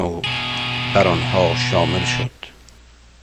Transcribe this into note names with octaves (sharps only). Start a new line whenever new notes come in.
B2 G#4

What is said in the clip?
او بر آنها شامل شد.